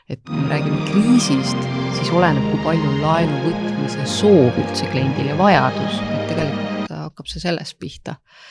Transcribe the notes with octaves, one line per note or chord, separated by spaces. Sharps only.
F2 D#3 G3 A#3 D#6
D6
F2 C3 G3 A#3 C6
D6
D#2 D#3 G#3 A#5
C6
A#2 F3 G#3 G#5
G#5
G2 F3 A#3
G#2 D#3 G3 G#5
D#5
G#2 G3 A#3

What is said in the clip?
Et kui me räägime kriisist, siis oleneb, kui palju on laenu võtmise soov üldse kliendil ja vajadus, et tegelikult hakkab see sellest pihta.